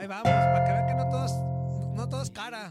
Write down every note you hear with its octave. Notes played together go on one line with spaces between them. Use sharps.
F2 C3 F5